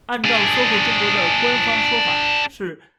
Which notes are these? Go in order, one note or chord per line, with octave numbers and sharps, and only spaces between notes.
D4 G#4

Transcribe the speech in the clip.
按照 SOHO 中国的官方说法，是